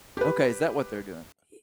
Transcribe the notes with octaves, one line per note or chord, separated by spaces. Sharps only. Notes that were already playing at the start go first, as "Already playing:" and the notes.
G4 B4